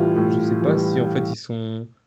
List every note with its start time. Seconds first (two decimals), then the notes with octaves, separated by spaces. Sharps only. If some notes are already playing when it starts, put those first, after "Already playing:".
Already playing: A2 E3 G3 E4 F4
0.16 A2
0.62 E3 G3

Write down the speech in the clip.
Je sais pas si en fait ils sont.